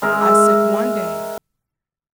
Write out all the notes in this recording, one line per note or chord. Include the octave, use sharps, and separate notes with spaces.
G#3 A#4 E5